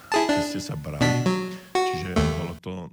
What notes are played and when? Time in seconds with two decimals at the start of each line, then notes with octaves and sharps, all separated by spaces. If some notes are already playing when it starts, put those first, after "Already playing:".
0.12 E4 G#4 A5
0.29 D4
1.01 B2 D4 B6
1.26 F#3
1.75 F#4
2.16 D#2 A3